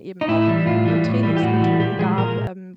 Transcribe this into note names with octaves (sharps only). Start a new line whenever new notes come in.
D#4
A2 E4
E3 G3
A2 F4
E3 G3
A2
E3 G3
G4
A2 F#4
E3 G3
A#2 G4
F3 G#3 G#4
A#2 A#4